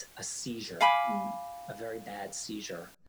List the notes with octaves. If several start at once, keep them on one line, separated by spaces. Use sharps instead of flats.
F5 G#5 B5 D6